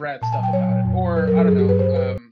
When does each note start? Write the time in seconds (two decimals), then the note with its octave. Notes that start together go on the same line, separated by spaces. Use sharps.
0.22 A#2 A5
0.32 G#5
0.38 F#3
0.43 G5
0.53 F#3 C#5
0.69 A#2
0.85 F2
1.01 F#3
1.16 F#3 B4
1.28 F#3 A#4
1.37 A4
1.48 G2 G#4
1.59 G4
1.64 G2 B4
1.79 G2 C5
1.96 B4